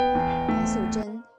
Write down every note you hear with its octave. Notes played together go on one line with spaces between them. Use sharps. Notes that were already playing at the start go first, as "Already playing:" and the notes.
Already playing: B3 G5
E2
A3